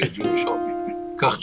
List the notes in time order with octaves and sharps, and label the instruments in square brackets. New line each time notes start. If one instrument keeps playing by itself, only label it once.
[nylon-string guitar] D#4 F4